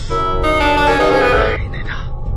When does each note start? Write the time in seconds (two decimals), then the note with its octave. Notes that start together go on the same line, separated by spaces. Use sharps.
0.10 F#2 E4
0.43 D#4
0.60 D4
0.77 F#2 D4
0.88 F#2 C#4
0.99 G2 D#4
1.10 G#2 C#4
1.19 G2 B3
1.27 G#2
1.33 A3
1.36 A2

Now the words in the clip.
：“他奶奶的，